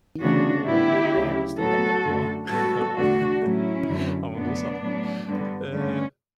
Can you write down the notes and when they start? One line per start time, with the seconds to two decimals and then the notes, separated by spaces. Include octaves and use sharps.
0.21 D2 C#3 E3 B3 D4 F#4
0.67 A2 G3 B3 E4 G4
1.13 D2 C#3 F#3
1.59 A2 F#3 B3 F#4 A4
2.05 F#2 D3 A3
2.51 A2 G3 B3 F#4 A4
2.97 E2 D3 A3 D4 F#4
3.43 A2 F#3 A3 C#4 E4
3.89 F#2 D3 F#3
4.35 F#2 D3 F#3 A3 B3 D4
4.82 A2 F#3 B3
5.28 G2 D3 G3 B3
5.73 G2 D3 A3 C#4